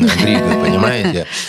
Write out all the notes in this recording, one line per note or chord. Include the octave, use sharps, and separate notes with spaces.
B2 A3